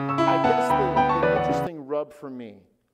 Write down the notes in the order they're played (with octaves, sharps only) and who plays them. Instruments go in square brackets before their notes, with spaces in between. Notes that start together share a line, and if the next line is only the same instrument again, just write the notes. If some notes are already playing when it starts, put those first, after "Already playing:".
Already playing: [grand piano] C#3
[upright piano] C#6 E6
[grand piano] E4
[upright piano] G5 B5
[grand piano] B3 [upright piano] F#5 A5
[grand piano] D2 [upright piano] G5 B5
[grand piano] B3 [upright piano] G5 B5
[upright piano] A5 C#6
[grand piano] E3 [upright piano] B4 D5
[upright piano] D5 F#5
[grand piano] C#3